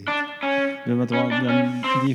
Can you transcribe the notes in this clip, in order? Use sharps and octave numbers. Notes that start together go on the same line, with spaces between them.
D4
C#4
C#4
D4
C#4
C4